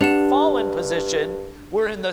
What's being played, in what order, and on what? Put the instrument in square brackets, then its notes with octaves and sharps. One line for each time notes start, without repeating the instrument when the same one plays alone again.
[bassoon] G2 [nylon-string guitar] D4 [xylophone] G4 F#5 E7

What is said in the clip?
fallen position we're in the